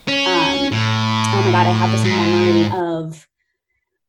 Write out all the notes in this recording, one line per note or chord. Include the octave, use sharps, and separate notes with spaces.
C#4
A2
G#2